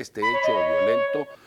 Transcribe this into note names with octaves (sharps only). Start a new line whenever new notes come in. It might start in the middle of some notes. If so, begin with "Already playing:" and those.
B5
C#5
D#5
C#5